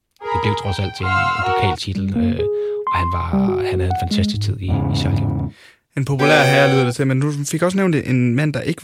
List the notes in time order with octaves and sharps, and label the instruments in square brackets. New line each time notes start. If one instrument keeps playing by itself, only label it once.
[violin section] G#4 A#4 A#5 B5
G5
F5 F#5 C6 E6 F6
F#4 A#4 F#5
[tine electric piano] G3
A#3
G#4
C6
G3
F#4
F#5
G#3
G#2
[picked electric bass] E2 G#2 C#3
[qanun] B2 G4 [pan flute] C#5 [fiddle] F#5 G5